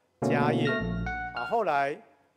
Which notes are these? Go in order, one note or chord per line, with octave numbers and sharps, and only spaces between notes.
B2 D3 A3 A#3 C#4
A3 F6 A#6
A#1
F#5
F6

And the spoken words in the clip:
家业，啊，后来